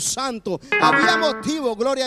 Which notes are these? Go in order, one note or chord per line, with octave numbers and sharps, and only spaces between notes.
G#4
D#3
C#4
A3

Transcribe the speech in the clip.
Santo. Había motivo, gloria